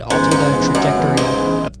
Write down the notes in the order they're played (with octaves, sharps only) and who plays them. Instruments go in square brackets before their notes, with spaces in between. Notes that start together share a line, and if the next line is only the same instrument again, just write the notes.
[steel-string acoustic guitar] G#2 [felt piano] C#3 E3 B3
[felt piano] C#2 [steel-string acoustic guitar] G#2
[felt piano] C#3 E3 B3
[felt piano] C#2 [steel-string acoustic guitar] F#2
[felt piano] C#3 E3 B3
[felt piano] C#2 [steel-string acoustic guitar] G#2
[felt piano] C#3 E3 B3